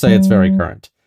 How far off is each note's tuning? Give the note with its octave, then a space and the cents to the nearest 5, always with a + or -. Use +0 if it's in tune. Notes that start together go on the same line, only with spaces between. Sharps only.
G3 -40